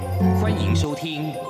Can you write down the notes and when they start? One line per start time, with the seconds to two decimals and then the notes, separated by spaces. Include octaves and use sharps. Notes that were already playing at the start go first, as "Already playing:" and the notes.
Already playing: F#2
0.20 F#3 A3
0.47 F#2 E3